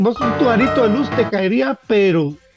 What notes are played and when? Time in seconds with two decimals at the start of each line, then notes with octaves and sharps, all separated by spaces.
0.16 D#6
0.21 G1 F#2 D3 D5 D6
0.61 E6
0.66 D#5 D#6
1.12 A2 E3